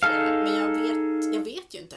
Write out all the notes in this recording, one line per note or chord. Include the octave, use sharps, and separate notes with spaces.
D#4 G#4 A4 F5